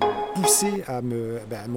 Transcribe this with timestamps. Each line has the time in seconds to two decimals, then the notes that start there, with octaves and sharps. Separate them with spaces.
0.02 G#4
0.44 G#4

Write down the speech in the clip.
poussé à me,